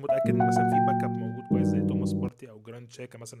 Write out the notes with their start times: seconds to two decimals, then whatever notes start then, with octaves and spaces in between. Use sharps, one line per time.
0.09 E5
0.24 A#2 F#3
0.40 F#5
0.56 F#5
0.72 G5
1.50 G2 D#3 F#3